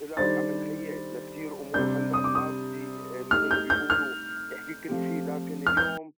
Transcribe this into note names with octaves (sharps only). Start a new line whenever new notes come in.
D#3 G3 D4 A4 C5 A6
C3 G3 D4 G6
D#6
D6
D#6
A3 D#4 G4 F6
G6
G6
F6
F3 A3 C4 G4
F6
G6